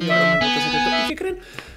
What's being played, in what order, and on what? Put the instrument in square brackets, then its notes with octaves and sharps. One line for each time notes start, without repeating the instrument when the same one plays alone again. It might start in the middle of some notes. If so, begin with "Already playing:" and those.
Already playing: [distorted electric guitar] F3
[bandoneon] E5
[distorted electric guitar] B3 [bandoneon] G#5
[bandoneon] G#5
E5